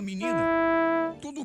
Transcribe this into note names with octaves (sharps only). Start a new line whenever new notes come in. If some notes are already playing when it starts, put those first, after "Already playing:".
E4